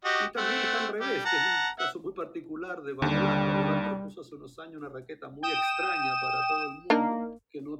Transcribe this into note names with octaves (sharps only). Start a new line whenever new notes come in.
F#4 G4 D#5
A3 C4 F#5
G3 G4
F#5 A5 A#5
E5 F#5
D#2 D3 G3
G5 D#6 E7
A#3 D4 D#4 A#4